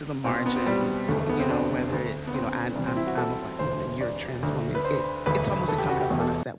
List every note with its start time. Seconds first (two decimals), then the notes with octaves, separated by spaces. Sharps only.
0.24 C2 B2 C4
0.36 C4
0.46 B3
0.56 C4
0.66 G3
1.08 E1 D2 D3 A3
1.19 A3
1.29 B3
1.40 C4
1.50 D4
1.92 D2 D3
2.27 B3
2.33 C4
2.76 C2 C3 E3 G3
2.86 C4
2.97 E4
3.07 F#4
3.17 A4
3.59 E1 D2 D3 C5
4.01 D5
4.43 D2 D3
4.75 B4
4.85 C5
5.26 E1 D2 D3 B4
5.68 A4
5.79 G4
5.89 F#4
6.00 G4
6.10 E1 E2 B2 G4
6.20 A4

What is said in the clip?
of the margins, you know, whether it's, you know, I'm I'm I'm a black woman, you're a trans woman, it it's almost incumbent upon us that